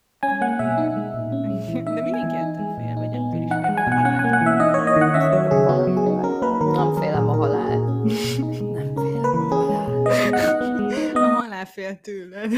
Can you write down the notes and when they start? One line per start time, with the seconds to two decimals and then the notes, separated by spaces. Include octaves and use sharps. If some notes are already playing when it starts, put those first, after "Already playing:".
0.23 C#4 G#5
0.41 A#3 F#5
0.59 B2 E5
0.78 D#4
0.96 G#3
1.14 A#2
1.32 C#4
1.50 G#3
1.68 E3
1.87 D#4 E5
2.06 B3
2.14 G#5
2.23 E3
2.41 D#4
2.59 G#3
2.78 A#2
2.97 D#4
3.14 B3
3.33 E3
3.51 D#4 F#5
3.64 G#3 F#5
3.77 G#5
3.87 B2 F#5
4.05 C#4 F#5
4.19 G#5
4.24 A#3
4.33 F#5
4.41 E3
4.46 E5
4.60 D#4 D#5
4.74 A#3 C#5
4.87 D#5
4.96 D#3
5.01 F#5
5.14 C#4 E5
5.33 F#3 C#5
5.51 C#3 G#4
5.69 B3 F#4
5.87 F#3
5.97 G#4
6.06 D#4
6.23 C#4 A#4
6.42 A#3 B4
6.61 D#3 A#4
6.79 C#4 G#4
6.97 F#3 A#4
7.15 A#2 G#4
7.34 D#4 A#4
7.44 G#4
7.52 A#3 F#4
7.66 A#2 G#4
7.88 C#4
8.06 A#3
8.24 B2
8.43 D#4
8.61 G#3
8.79 C#3
8.96 C#4 A#4
9.15 A#3
9.24 B4
9.34 E3
9.52 C#4 G#4
9.69 G#3
9.88 B2
10.06 B3 D#5
10.25 G#3
10.33 F#5
10.43 D#4
10.61 B3
10.79 G#3
10.97 D#4
11.15 B3 D#5